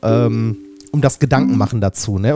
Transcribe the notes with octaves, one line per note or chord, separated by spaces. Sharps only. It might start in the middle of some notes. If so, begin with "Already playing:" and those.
D4 G4
G3 C4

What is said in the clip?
Ähm, um das Gedankenmachen dazu, ne?